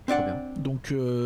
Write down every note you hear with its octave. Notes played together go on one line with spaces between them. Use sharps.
C4 D4 D5 F#5